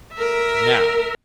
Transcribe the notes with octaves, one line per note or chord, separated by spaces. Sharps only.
A#4 E5